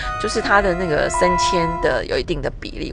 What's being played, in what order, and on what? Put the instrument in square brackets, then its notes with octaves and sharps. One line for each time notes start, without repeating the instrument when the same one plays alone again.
[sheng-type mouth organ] D#5 F#5 D#6
F4 E5
[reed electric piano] B5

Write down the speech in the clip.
就是他的那个升迁的有一定的比例。